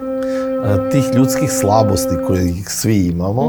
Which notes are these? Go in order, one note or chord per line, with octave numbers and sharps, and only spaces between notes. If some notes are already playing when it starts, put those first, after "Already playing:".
Already playing: C4